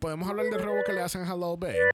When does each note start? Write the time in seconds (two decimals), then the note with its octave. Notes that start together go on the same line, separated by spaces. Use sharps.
0.21 F#4
0.37 B4
0.52 A4 C#5
0.66 B4 D5
1.72 B4 D5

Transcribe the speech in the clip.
¿Podemos hablar del robo que le hacen a Hello Bay?